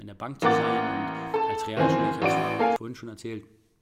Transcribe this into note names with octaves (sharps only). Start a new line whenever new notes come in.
A1 A#3 A#4 F#5 D6 A6
A4 A5
F#1 D#3 E3 C4 G#5
A1 F#4 D5 D7
A#3 A4 F5 G#5